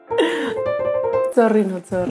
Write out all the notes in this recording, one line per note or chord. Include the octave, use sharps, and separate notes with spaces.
A#4
A4
C5
D5
C5
D5
C5
A#4
C5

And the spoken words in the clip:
Sorry, no, sorry.